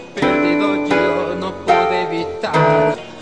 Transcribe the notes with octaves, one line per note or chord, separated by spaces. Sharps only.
C4 D4 E4 G4 A4 B4
C#4 E4 G#4 B4 D5
G4 A4 D#5 F5 G5 A5
D3 D#3 A3 D4 E4 B4